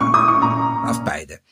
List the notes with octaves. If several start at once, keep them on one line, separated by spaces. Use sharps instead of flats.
A#2 A#3 C#4 C#6
D#6
C#6
A#2 A#3 C#4 A#5
A#2 A#3 C#4